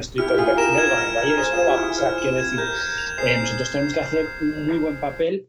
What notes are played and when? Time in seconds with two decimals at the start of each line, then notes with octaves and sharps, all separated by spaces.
0.18 E4 G4 F6
0.34 G4
0.38 F4 G#4 F6
0.58 G4 A#4 E7
0.78 G#6
0.98 F6
1.18 F6
1.38 G#4 C5 E7
1.53 F4 G#4 G#6
1.67 E4 G4
1.78 F4 G#4 F6
1.97 G#4 C5 F6
2.18 E7
2.38 G#6
2.58 G4 A#4 G6
2.78 G6
2.98 F7
3.18 G#4 C5 C7